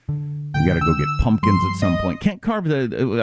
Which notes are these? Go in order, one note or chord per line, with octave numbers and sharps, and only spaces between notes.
D3
A2 D3 D#3 G5
D3 E6
G2 F3 G3 C6
D#5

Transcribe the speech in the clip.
We got to go get pumpkins at some point. Can't carve the.